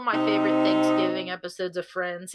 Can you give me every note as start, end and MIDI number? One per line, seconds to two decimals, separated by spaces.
0.13 1.34 48
0.13 1.34 60
0.13 1.34 63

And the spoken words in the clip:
my favorite thanksgiving episodes of friends